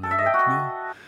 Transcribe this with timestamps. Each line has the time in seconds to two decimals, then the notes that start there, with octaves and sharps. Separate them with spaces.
0.03 A4
0.11 E5
0.18 D#5
0.26 G5
0.34 F#4